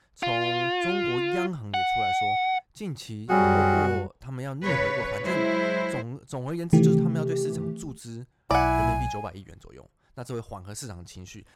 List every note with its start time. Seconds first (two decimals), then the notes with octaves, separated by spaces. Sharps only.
0.23 F4
1.74 F#5
3.30 F#2 G3 C4 C#4 F#4 G#4
4.63 C#3 B4 C#5
5.23 F#3 G#3 E4 C5
6.73 C3 D#3 E3 A3 G4
8.51 B1 E4 D5 F#5 G#5